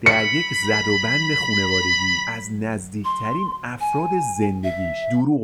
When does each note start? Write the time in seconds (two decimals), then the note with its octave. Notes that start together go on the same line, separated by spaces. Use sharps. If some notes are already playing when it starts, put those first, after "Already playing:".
0.06 B5 C#7
3.05 C6
3.80 G#5
4.64 E5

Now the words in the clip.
در یک زد و بند خونوادگی از نزدیکترین افراد زندگیش. دروغ